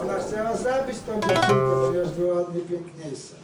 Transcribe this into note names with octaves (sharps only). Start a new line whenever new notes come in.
E4
F#3
E4
F#4
C3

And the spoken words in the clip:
Ona chciała zabić tą dziewczynkę, ponieważ była od niej piękniejsza.